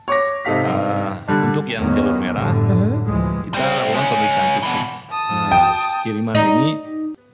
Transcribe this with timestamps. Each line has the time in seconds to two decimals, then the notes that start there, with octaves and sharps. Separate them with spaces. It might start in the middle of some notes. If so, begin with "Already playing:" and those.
0.08 C#5 C#6 D6 A#6
0.45 G#2 C3 D#4 A4 F5 B6
1.28 D3 G3 D4
1.77 E2 D#3 G3 A#3 B3 C#4
2.36 F#2 A2 D3 G3
3.06 D2 E3 F3 G3 G#3
3.54 G3 C4
3.94 G#3 C#4
4.63 B2 E3
5.10 A5 D#6
5.51 G5
6.35 D#4